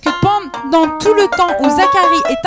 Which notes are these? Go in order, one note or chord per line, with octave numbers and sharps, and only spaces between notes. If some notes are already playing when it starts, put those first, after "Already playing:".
F4
A#3
D#4
D#4
A#3
F5
G3
D4
C#5
C#5
E5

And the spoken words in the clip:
que pendant tout le temps où Zacharie est